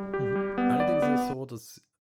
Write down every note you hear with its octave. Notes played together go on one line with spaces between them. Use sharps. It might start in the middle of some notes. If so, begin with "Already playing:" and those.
Already playing: G3
G4
G3
B3
D5
B3